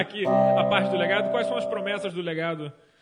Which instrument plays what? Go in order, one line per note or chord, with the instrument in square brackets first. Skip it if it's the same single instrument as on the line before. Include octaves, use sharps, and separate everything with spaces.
[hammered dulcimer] C3 G3 D#5 B5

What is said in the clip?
aqui a parte do legado, quais são as promessas do legado?